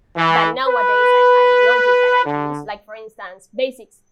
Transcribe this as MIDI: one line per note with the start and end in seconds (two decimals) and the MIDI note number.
0.16 0.49 52
0.67 2.25 71
2.26 2.58 50